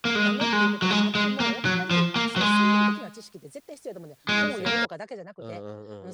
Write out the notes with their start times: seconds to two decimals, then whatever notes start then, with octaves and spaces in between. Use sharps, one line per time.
0.05 A#3
0.15 G#3
0.41 A#3
0.53 G#3
0.82 F#3
0.91 G#3
1.15 G#3
1.40 A#3
1.65 F#3
1.91 F3
2.16 A#3
2.36 F#3
2.41 G#3
4.29 G#3
4.66 A#3